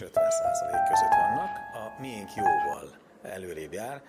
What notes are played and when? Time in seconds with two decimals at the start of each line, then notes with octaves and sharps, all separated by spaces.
0.16 E5
0.45 F5
0.73 G5
0.93 A5
1.12 G#5
2.38 G5
2.46 G#5